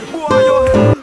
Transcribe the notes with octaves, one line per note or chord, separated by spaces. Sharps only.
C5
A2 G3 D4